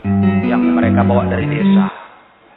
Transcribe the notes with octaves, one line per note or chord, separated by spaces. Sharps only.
G2
F#3
B3
E4
G2
F#3
F#2
D3
G3